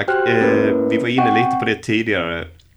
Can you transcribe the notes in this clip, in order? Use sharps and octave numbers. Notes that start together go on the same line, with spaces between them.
F#4 G4 C5 G5 F6 F#6
A#3 C#4 E4 A#4 B4
C4 F#5 G5 C#6